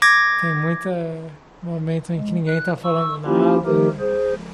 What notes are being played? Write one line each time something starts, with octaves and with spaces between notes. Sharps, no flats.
D6 G#6 A#6
G#3
F#6
C#6 E6
F3 A#3 C#4 E4 F4 G4
D#3 F3 A3 D#4 G4 A#4
G#4 C5